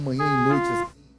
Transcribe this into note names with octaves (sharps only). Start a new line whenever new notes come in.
G#4
F4